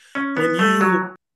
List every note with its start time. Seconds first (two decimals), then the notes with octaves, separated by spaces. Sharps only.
0.15 C#4
0.37 B3
0.59 A3
0.81 F#3